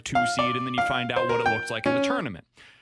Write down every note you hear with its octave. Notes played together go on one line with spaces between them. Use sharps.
F5
D5
F5
C5
A#4
G5
C#4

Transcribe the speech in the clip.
two seed, and then you find out what it looks like in the tournament.